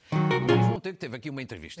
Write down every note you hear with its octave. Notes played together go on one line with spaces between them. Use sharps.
D#3 F#3
C2 F#4 A#4
A#2 F#3 F4 G#4